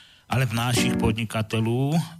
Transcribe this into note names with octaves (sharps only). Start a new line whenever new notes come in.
F#3 A#3 D4 F#4